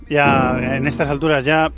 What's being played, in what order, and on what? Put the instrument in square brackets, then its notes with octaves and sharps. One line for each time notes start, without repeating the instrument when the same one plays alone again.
[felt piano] E2 C3 D#3 E3 F#3 A#3